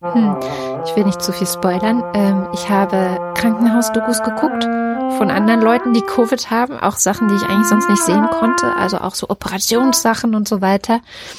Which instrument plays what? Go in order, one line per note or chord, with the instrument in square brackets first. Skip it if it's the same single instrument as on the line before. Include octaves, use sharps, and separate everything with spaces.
[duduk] F3
E3
D3
C3
D3
C3
E3
F3
A3
C4
A#3
C4
E4
G4
F4
E4
D4
E4
F4
F4
E4